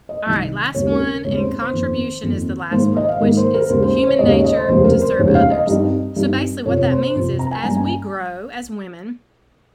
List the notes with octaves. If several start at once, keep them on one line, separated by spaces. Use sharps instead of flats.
D#5
C2 C3 D#3 G3
D#2 C#3 G#3 C4 C#5
A#4
D#2 C#3 G#3 C4 C#5
C5
C5
C5
F2 D#3 A#3
F2 D#3 A#3
G#2 D#3 A#3 C5
C5
D#5
F5
G#2 D#3 A#3 A#4
C5
A#4
D#2 C#3 G#3 C5
C5
C5
C#5
D#2 C#3 G#3 D#5
C#5
D#5
C5
F1 D#2 C#3 G#3 C5
A#4
C5
F1 D#2 C#3 G#3 C#5
F5
D#5
G2 G3 C4 D#4
G2 G3 C4 D#4
F2 C3 F3 C#5
C#5
C5
C5
F2 C3 F3 C5
A#5
G#5
G2 G3 A#3 C#4 A#5
G#5